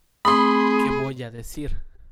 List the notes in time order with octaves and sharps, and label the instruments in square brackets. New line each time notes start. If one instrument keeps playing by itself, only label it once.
[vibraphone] A3 C4 [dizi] G#4 [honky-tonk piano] B5 C6 [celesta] D#6